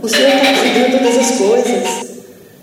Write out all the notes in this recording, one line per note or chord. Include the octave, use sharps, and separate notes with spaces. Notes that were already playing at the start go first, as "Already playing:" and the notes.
D5
G5
G5
G5
F#5
F#5
A#5
G5
F#5
A#5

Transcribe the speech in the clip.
O Senhor está cuidando de todas as coisas.